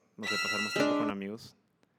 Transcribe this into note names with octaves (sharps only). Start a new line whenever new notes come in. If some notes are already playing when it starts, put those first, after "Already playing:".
E6 F6 B6
G#3 D4